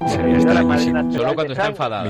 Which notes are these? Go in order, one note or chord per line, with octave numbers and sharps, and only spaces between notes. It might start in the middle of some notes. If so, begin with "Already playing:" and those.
E3 G5
B3
E3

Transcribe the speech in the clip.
Sería extrañísimo. Solo cuando está enfadada.